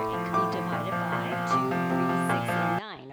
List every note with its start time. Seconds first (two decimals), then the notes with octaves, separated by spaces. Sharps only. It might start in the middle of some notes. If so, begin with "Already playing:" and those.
Already playing: A2 D6
0.13 F3
0.33 A2 D6
0.52 F3
0.72 A#2
0.92 F3
1.12 A#2
1.32 F3
1.51 C3 D6
1.71 F3
1.90 C3
2.09 F3
2.29 A#2
2.48 F3